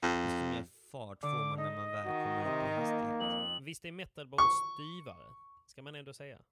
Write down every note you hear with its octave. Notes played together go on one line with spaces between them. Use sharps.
F2
D3 D6
D#4 D#5
D#3 F#4
C3
A#3
F2 D#6 F#7
C#6